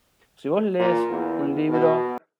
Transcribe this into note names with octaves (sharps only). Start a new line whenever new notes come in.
A#2
E2
B2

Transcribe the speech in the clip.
Si vos lees un libro